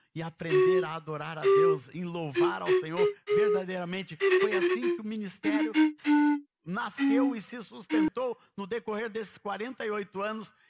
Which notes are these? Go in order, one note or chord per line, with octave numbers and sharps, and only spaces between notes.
F#4
G4
F4
F#4
G#4
G#4
G4
F#4
G4
F#4
F4
F#4
F4
D#4
D4
D#4
D#4
D4
C#4
D#4